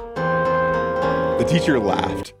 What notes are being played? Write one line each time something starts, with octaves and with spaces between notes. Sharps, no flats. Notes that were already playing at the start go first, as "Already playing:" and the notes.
Already playing: A#3
E2 C4
E2 C4
F3 A#3
C4
E2 A#3 C#4
E3
G3
G2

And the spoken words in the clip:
The teacher laughed,